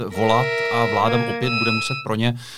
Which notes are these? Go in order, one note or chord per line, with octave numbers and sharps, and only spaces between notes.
A#4 E5
A#3 G#6
E6 D#7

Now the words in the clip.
volat a vláda opět bude muset pro ně